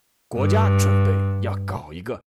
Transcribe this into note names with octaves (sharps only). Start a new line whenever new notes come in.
G2